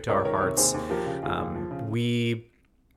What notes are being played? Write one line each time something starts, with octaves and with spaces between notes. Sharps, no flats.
C#2 A#4 C#5
D#3 A#4 C#5
C3 A#4 C#5
D#2 G#4 C5
D#2
F3 G4 A#4
C#3
D#2 F4 G#4
D#2
F3
C#3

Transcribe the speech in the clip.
to our hearts. Um, we